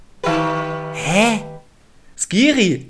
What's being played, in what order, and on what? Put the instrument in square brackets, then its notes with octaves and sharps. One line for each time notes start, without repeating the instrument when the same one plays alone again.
[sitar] D#3 G4 B4